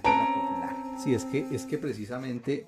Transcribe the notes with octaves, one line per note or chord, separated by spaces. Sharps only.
C4 C#4 B4 A5 A#5 D7